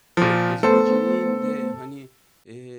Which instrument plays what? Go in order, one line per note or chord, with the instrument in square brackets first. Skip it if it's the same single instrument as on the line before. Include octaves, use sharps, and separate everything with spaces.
[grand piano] A#2 F3
[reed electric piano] A3 B3 C5 [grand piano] A4